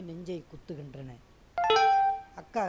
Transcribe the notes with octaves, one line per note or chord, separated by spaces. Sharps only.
F5
A5
A4
G5